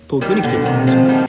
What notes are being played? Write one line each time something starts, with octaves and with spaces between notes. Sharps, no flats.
D#3 G3
B2 D3
C3 D#3
F3 G#3
D#3 G3